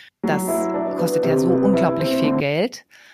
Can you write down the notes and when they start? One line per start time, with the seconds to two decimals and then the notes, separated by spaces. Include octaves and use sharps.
0.23 F#3
0.48 E4
0.74 D4
0.98 B3
1.23 C3
1.48 B3
1.73 E4
1.99 C4
2.24 D3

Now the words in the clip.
das kostet ja so unglaublich viel Geld.